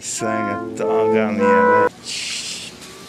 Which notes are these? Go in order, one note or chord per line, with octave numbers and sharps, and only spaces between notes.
C4 F4
A2
F3 A4
A3
C4 B4
A2